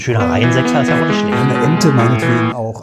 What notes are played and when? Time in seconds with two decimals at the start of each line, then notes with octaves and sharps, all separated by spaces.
0.20 B3
0.43 E3
0.65 B3
0.88 E3
1.10 G#3
1.32 B2
1.55 B2
1.77 G#3
1.99 A2
2.22 E3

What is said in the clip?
Schöner Reinsechser ist ja auch nicht schlecht. Eine Ente meinetwegen auch.